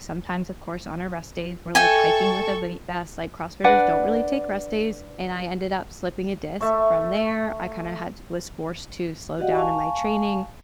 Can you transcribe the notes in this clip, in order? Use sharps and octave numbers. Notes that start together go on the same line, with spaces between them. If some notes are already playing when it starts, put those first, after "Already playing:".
A4 E5 G5 G#5 C#6
D4 B4 D5 F#5
A3 E5 C#6
F#4 G4 D5 D#5 F5 F#5
F5 G#5 A5 C#6